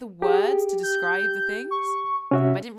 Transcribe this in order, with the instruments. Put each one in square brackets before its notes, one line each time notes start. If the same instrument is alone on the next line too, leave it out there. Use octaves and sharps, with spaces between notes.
[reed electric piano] G4 [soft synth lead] G#4
[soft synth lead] G6
C#6
[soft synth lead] C3 [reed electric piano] C#4 F#4 E5